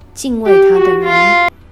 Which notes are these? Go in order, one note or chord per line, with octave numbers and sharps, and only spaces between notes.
G4
F#4
F4